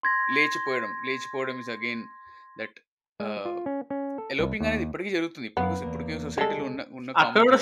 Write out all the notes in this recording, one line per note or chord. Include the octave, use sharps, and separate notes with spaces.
C6 G#6 A#6
G#3
F4
C#4
C#4
A4
C2
D#2
F#2 B3 F5
E2 A#3
G3 G#3 A4
C#3